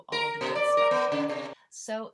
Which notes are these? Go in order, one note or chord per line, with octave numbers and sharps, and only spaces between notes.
A#4
B2
D5
A#4
B3
C#3
C3